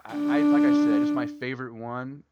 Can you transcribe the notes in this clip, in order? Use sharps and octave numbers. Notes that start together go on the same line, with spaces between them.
D4